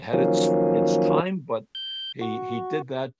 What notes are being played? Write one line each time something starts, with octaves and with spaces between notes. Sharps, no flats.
D#3 F3 F#3 A#3 C#4
G6
F#4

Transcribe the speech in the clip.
had its its time, but he he did that